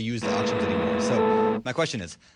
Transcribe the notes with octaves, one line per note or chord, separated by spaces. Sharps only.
A2 G#3 A#3 B4
A4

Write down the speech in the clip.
use the auctions anymore. So, my question is,